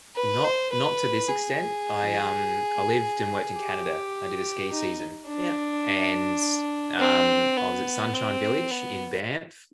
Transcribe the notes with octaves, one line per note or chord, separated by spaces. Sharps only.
B4
C5
B4
G#4
G4
D#4
D4
C4
B3
C4
B3